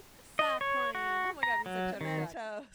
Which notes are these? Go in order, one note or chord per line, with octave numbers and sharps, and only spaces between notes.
D#5
C#5
F#4
A#5
F#3
D#3